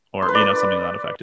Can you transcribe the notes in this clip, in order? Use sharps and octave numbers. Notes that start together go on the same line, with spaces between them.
C6
B4
D5
B4